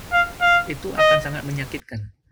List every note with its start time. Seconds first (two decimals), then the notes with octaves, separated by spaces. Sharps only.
0.13 F5
0.41 F5
0.99 D#5